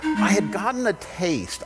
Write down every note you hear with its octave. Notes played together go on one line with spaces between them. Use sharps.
D#4
G#3